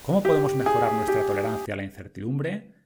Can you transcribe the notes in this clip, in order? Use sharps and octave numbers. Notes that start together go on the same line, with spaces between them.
G4
G#4
G4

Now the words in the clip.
¿Cómo podemos mejorar nuestra tolerancia a la incertidumbre?